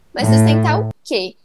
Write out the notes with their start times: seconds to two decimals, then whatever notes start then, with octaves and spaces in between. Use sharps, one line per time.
0.24 A2